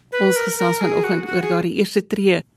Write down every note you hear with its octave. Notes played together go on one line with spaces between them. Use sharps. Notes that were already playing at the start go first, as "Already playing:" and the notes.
B4
A#4
A#4
G#4
F#4
F#4
G#4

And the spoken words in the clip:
Ons gesels vanoggend oor daardie eerste tree